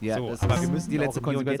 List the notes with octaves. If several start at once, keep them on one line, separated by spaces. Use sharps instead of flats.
G2
A#2
F3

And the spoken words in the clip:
Ja, so, aber wir müssen die letzte Konsequenz.